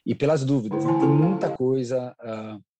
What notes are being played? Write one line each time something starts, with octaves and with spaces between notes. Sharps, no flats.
D3 A3 E4 C5
E3 E4 C5 G#5 A5 C6
C#4 E4 F4 A4 G5
F5
G4 D#5 F5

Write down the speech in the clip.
E pelas dúvidas, né, tem muita coisa, uh,